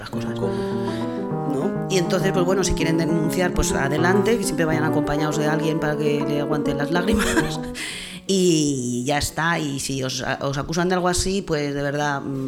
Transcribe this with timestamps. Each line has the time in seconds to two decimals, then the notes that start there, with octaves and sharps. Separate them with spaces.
0.13 A#2
0.27 A#2
0.42 G3
0.57 G3
0.71 A#2
0.87 E4
1.01 B3
1.17 G3
1.31 D#3
1.46 C4
1.62 G#3
1.75 D#3
1.91 D#3
2.05 G#3
2.21 D#3
2.35 C4
2.50 G#3
2.65 F3
2.80 C#3
2.94 F3
3.09 G#3
3.24 C#3
3.39 G#3
3.54 F3
3.69 G3
3.83 F4
3.98 B2
4.13 G3
4.28 G3
4.43 C4
4.58 C4
4.72 B2
4.88 D4
5.03 G4
5.18 B4
5.32 A3
5.47 D4
5.62 B4
5.77 A3
5.91 A3
6.06 A#3
6.21 E4
6.36 A#3
6.51 A#3
6.65 C#4
6.81 C#4
6.95 A#3
7.10 A#3
7.24 F#3
7.40 D#3
7.55 B3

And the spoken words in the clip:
las cosas. ¿No? Y entonces, pues bueno, si quieren denunciar, pues adelante, que siempre vayan acompañados de alguien para que le aguanten las lágrimas. Y ya está, y si os, os acusan de algo así, pues de verdad, mm,